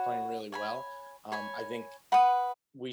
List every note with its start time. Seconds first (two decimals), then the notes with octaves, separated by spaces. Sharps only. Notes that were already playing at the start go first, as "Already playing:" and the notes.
Already playing: F#4 C#5 F#5 B5
0.52 C#5 G#5 B5
1.32 C#5 G#5 B5
2.12 B4 F#5 B5 D#6